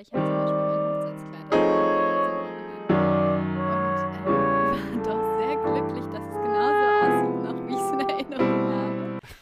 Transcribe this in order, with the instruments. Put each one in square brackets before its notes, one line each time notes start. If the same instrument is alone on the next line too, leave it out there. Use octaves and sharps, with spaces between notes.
[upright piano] D#3 G3 C4 [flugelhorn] D5
[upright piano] F3 A3 C4 D#4 G#4 [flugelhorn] C#5
[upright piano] F#2 D#3 F#3 [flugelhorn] D5
[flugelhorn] C#5
[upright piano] E2 C#3 E3 G3 [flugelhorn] C#5
[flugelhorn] A4
[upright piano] G2 E3 A3 D4 G4
[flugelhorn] G#4
[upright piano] C3 F3 G#3 B3 E4
[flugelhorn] G4
[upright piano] B2 G3 C4 E4